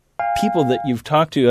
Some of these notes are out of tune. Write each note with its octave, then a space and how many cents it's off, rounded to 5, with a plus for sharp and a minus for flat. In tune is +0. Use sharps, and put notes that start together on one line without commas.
F5 +0 G#5 -45